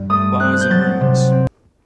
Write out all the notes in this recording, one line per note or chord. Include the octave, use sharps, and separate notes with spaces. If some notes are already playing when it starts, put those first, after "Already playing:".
Already playing: G2
A3 D#6
C4 F#6
F#6
G6
F#3 A6
C3
C4